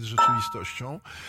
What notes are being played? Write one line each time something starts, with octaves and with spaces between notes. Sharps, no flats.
A#5 E6